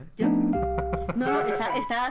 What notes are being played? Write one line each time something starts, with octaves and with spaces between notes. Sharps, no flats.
F3 A3 B3 C4 D4 D#4
C2 G4 F5
G#4 F#5 E6
B5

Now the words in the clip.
¿eh? Yo... No, no, está está